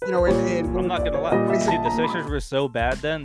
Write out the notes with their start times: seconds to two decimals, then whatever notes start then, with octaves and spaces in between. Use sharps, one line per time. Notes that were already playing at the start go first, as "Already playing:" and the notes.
0.02 B4
0.15 C5
0.27 A#2 G3 C#5
0.97 D5
1.14 C#5
1.32 A#2 G3 D#5
1.50 E5
1.68 A5
1.85 A#5
2.03 B5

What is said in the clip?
You know, in, in I'm not gonna lie, dude. The Sixers were so bad then.